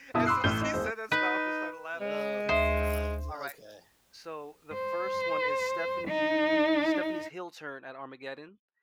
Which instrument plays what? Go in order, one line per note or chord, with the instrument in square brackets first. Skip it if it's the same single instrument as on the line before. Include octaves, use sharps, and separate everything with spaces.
[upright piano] G1 B2 E4 E5 A5 D#6
B5 C6 D6 E6 F#6 C7
A1 A3 G6 G7
D#4
E1 C5
[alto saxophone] D#4 [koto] B4
[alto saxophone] G#3
[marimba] D2 E5 D#6 [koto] C5
[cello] C5
D#4